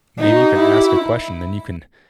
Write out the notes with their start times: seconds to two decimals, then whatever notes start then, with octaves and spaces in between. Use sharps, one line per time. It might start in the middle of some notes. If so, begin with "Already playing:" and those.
0.19 D#4
0.59 E4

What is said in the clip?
maybe you can ask a question then you can